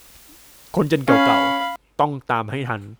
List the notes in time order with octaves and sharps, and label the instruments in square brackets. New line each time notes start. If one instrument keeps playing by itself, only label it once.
[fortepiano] C#4 [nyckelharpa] F5 B5